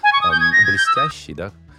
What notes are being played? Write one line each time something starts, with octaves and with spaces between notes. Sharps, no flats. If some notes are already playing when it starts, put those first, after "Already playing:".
G#5
C#6
D#6
G6
G#6
A#6
G#6
G6
E6
D#6